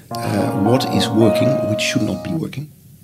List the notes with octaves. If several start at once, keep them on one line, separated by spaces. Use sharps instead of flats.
A#2
A#3 C#4
A#2 F#5
A#3 C#4
A#2 D#5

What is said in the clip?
uh, what is working which should not be working?